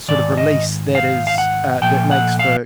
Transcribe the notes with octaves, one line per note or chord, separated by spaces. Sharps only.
G#2 D#3 D5
D#5
F5
F5
F#5
A#2 F3 A3 G5
F#5
F5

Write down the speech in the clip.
sort of release that is uh, that makes for